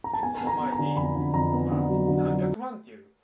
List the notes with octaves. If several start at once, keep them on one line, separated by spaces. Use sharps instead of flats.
A#5
A5
B3 G#5
B3
A#5
B3
A#5
D3
F2 B5
D3
F2 A#5
B3
D3
F#3
D3
F#3